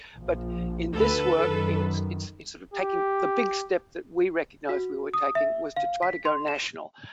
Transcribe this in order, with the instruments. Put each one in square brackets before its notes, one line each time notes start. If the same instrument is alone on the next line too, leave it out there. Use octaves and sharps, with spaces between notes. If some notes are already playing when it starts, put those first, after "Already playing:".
[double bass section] A#1 F3
[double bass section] D2 [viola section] A4 B4
[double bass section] F#2 D#3
[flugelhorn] G4
[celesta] F#4
D#6
E5
F5
B6
C6
E7